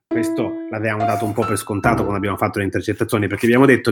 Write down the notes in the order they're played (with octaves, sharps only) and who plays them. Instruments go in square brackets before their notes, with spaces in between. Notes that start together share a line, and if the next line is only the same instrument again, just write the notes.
[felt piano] E4
F5
E6
C2
A4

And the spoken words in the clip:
Questo l'avevamo dato un po' per scontato quando abbiamo fatto le intercettazioni, perché abbiamo detto